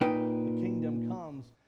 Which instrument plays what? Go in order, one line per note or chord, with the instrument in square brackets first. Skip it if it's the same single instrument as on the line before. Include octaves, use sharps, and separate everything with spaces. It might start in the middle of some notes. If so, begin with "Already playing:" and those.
[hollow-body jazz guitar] A#2 D#4 B4 G5